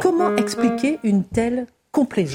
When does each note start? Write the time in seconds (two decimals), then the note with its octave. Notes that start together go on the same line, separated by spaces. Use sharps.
0.19 G#3
0.57 A#3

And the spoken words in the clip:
Comment expliquer une telle complaisance?